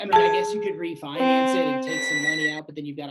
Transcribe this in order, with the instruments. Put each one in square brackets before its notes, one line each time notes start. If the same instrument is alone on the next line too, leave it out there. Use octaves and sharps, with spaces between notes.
[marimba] G#4 A5
[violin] C4
B6